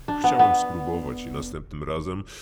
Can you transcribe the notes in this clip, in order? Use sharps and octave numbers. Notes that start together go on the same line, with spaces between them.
D4
B3
B3